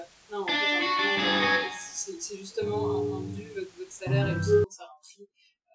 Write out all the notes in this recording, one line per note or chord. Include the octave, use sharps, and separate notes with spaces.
D4
F#4
D4
G2 G#4
F#4 G#5
G2 A#2 F3 G#4
C3 D#3
G2 E3 G6
G#4